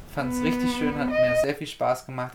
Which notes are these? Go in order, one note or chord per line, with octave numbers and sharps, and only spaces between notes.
B3
D#5